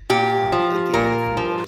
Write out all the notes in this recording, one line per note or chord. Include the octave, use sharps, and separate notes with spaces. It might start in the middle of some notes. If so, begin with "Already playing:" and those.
A#2 G4
F3
A#2 A#4
F3